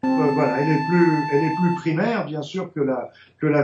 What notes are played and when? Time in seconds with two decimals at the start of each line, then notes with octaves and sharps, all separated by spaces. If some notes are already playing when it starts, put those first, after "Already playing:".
0.03 C4 A5